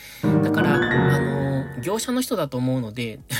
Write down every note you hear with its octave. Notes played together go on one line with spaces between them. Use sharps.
G#2 D#3 G3 A#3
A#2 F3 G#3 B3 F#6
G#6
A6
F2 C#3 F#3 A#3 A#6